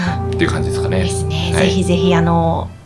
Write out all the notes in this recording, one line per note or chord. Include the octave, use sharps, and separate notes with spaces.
F2 A#2 A#3 G4